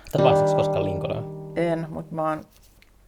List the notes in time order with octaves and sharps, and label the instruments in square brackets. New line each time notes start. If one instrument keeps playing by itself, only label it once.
[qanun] D#3 G3 D4 G4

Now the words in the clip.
Tapasitko koskaan Linkolaa? En, mutta mä oon, mä